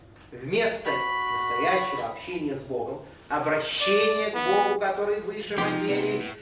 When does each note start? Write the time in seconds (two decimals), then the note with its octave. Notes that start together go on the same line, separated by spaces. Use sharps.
0.85 F#4 B5
3.81 D5
4.34 B3
5.58 C3 F3 B3 D#4 G4 C6
5.89 C3 A#3 B3 D5
6.21 A2